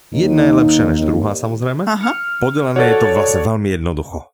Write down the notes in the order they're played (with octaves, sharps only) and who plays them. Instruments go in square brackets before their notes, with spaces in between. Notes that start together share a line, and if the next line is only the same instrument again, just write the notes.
[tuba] D#2 [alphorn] D#4
[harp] F6 C#7
[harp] F#4 A4 [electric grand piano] C#5 D5 A6